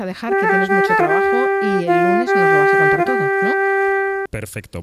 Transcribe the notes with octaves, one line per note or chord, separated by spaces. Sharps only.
G4
A4
G4
G4
A4
F4
G4
F4
G4
F4
G4